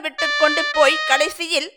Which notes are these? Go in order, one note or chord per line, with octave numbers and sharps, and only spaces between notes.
D5
D#5